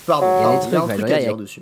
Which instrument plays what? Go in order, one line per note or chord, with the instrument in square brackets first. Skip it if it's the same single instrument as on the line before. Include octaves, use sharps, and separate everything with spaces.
[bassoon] F#3